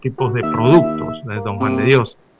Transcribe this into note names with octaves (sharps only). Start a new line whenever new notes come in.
F#4
D#2 E5
A#3
C3